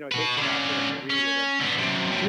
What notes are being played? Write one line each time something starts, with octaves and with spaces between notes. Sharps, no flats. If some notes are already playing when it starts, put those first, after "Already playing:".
F#4 B4
D3 C#4
C#4
D3 B3
F#2 C3
F#2 A2